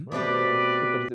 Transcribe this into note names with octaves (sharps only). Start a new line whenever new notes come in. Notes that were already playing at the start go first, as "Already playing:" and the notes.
B2 A3 C4 G4 B4 D5